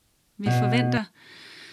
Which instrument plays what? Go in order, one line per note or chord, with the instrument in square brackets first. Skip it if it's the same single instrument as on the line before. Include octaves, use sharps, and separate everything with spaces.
[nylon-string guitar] B2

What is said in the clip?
Vi forventer,